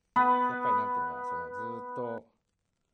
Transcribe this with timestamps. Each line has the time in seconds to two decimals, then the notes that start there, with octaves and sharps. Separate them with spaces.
0.16 B3 B4